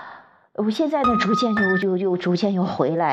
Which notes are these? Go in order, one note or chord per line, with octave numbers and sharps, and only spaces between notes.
D#6
A6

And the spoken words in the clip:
我现在呢，逐渐就就就逐渐又回来。